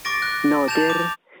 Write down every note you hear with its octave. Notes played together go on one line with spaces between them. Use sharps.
C#6 D6 A6 A#6 D7
F#6
A5 G6 A6 E7 F7
D6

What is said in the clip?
نادر